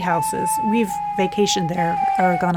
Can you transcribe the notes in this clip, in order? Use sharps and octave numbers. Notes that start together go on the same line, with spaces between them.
A#5
A5
G#5
G#5
G5
F#5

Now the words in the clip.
houses. We've vacationed there or gone